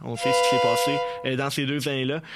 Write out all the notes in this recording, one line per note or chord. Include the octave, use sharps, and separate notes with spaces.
B4 F5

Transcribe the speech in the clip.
On sait ce qui s'est passé euh, dans ces deux années-là.